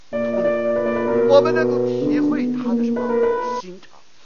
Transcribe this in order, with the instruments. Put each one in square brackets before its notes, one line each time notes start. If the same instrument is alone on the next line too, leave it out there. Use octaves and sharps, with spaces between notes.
[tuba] A#2 [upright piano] D5
[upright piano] D#5
D5
B4
D5
B4
[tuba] B2 [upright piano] A#4
[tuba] D3
B3
A#3
[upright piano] B4
A#4
B4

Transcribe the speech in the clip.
痛苦，我们能够体会他的什么心肠。